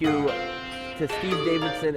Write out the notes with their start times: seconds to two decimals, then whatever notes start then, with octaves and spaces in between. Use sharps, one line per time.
0.04 C#2 A4 F#5 D#6 C7
0.28 C4 F4 B4 C5
1.10 B2 D4 G#4 D#5 A5
1.32 D#4 G4 A4 D5 D#6
1.62 D#4 B4 C#5 F5 A#5 G6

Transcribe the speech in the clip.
you to Steve Davidson